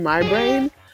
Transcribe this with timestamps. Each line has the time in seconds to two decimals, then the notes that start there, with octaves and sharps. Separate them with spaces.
0.21 G#4
0.27 D5
0.34 G4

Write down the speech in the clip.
my brain.